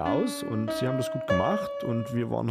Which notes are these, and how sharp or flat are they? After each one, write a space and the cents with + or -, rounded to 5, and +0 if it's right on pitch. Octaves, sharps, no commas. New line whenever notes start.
D4 -45
D#4 +40
C#5 +35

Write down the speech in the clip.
aus und sie haben das gut gemacht und wir waren